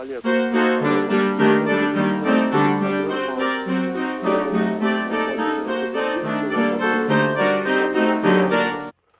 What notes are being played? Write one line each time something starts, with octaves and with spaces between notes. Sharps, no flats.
A#3 F#4 C5
A#3 D#4 F#4 A4 C5
D3 G3 D4
G3 A#3 D4
D#3 A3 D4 G4 A#4
G3 D4 A4 D5
D#3 G3 A#3
A3 C4 D#4 A4 D5
D3 G3 D4 F#4 A4
G3 D4 G4
C4 F#4 C5
C4 G4 A#4 D5
F#3 C4 F#4
C4 D#4 F#4
F#3 A3 D#4 G4 D5
F#3 A3 D#4 F#4
A3 C4 G4 D5
A#3 D#4 A4 D5
G3 A#3 D#4 A4
A#3 F#4 C5
C4 D#4 A4 D5
D#3 A3 D4
G3 A#3 D4 A4 D5
A#3 F#4 A4 C5
D3 A3 D#4 G4 C5
G3 D4 F#4 A#4 D5
C4 D#4 G4 C5
A3 C4 D#4 F#4
D3 F#3 A#3 D#4 G4
A#3 D4 F#4 A#4 D5